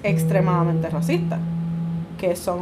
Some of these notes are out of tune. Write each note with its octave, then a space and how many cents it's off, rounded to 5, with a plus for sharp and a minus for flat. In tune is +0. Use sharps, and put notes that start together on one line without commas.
E3 -35
E3 +20